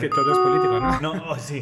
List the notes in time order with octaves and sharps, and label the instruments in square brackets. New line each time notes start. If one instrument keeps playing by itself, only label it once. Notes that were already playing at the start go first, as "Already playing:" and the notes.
[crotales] D#6
[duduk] F#4
C4